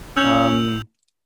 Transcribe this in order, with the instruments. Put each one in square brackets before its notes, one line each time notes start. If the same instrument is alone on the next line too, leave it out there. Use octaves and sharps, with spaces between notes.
[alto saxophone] C#4 [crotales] E6 G6 F7